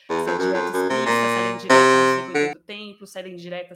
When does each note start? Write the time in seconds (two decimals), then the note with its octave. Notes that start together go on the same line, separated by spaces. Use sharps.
0.09 E2
0.26 F2
0.39 F#2
0.54 F2
0.74 F#2
0.90 C3
1.05 A#2
1.70 C3
2.34 D3